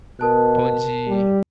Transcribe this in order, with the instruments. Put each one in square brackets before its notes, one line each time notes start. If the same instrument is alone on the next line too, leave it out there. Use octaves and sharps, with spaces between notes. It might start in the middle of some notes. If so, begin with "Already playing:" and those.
[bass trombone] B2 [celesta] A#4 A5 F#6
[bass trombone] G3